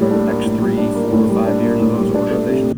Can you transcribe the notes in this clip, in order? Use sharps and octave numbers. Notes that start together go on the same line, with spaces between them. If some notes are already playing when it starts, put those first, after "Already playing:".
Already playing: A2 G3 A#3 D4
D4
A#3
A2
G3
D4
A#3
A2
G3
D4
A#3
A2
G3
D4
A3
C3